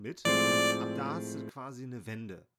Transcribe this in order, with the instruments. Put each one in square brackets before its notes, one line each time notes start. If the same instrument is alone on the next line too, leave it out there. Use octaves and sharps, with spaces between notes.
[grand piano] A2 F3 G#3 C4 [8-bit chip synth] D5